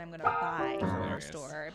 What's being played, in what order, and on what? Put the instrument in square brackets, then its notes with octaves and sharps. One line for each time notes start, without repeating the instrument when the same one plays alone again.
[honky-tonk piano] A#4 F5 G5 A5 D#6 F6
E4 G4 D5
G#1 F#2